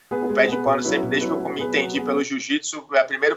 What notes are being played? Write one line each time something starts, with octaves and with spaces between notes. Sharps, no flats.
B3 G#4 B4
G#3
B3 G#4 B4
B2
F#3 C#4 E4 B4
B2
F#3 C#4 E4 B4
F#3
B3 G#4 B4
F#3
B3 G#4 B4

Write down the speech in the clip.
O pé de pano, sempre desde que eu me entendi pelo jiu-jitsu, é o primeiro